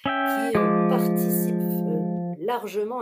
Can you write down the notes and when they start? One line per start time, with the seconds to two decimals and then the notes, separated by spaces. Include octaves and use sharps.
0.06 C#4 E5 G5
0.55 F3 G#3 D6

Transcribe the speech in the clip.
qui participent largement